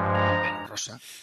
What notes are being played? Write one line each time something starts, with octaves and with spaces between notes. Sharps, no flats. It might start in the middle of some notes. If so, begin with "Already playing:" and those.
Already playing: G2 F3 G#3
A#5